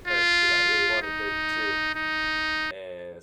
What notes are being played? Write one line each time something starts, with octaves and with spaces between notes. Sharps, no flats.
F4
D#4
D#4